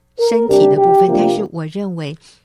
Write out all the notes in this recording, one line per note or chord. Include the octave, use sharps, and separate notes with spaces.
A#4
C3 G3 D4 G4
G4
C3 F3 A#3 D4 F4